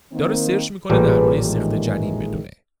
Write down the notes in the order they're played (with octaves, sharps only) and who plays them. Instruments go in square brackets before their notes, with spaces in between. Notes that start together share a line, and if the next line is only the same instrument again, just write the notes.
[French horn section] D#3 A#3 C4
[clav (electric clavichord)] A1 A#2 G3 [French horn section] G#4 B4
[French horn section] D#3 E3 G#3